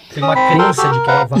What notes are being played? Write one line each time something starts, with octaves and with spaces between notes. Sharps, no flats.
C#4 D#6
C4 B5
A4 A#4 G5 C6
F#4 G4 A4
A#4
B4 F5 F#5 A#5